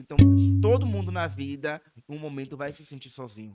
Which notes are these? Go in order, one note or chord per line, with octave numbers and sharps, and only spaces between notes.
G2 C#4